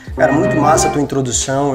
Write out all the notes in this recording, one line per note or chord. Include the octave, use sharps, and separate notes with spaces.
C3 D#5
C3
D#5
G#3
G3 G5
F4 G5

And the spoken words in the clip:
Cara, muito massa a tua introdução.